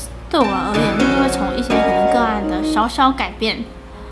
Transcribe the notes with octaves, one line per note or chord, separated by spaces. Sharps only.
C4 A5
B2 D3 E3
F#3 C#4 C5
G3 C#4 F#4 A#4 D#5 F#5
D#4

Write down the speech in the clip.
对我而言，就是会从一些可能个案的小小改变，